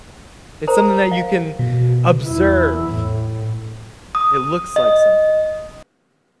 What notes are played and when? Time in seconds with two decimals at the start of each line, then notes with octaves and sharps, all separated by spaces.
0.68 A#4 C5 A#5
1.12 F5
1.59 B2
2.25 E2 E4
2.91 A2
4.15 D#6
4.76 D#5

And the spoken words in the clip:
it's something that you can observe. It looks like something.